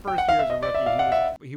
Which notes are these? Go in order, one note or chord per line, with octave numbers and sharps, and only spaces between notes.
G5
F#5
F5
E5
D#5
D5
E5
F5
F#5
E5